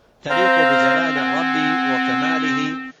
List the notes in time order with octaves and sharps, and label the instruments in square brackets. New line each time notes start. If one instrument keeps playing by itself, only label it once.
[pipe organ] C4 [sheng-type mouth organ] C5 F5 A#5
[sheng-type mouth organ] F#5 G#5